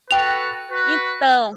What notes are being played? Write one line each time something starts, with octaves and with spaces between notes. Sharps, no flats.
F#4 A4 B4 G5 F7
F#4 B4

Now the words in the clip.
Então,